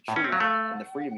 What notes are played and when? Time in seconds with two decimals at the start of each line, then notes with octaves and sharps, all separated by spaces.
0.08 A2
0.16 C#4
0.24 C4
0.32 F#3
0.40 A3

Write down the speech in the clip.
truth and the freedom.